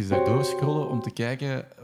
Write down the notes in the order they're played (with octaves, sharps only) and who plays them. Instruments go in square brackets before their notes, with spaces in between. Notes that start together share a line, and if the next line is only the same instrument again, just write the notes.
[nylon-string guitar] C4 F#4 G4 C#5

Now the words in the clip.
eens daardoor scrollen om te kijken